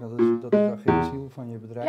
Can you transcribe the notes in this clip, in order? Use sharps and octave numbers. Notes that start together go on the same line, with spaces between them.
A#2
G#3
E2